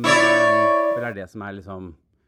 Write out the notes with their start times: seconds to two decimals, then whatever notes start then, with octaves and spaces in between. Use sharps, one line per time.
0.04 E4 C#5 D5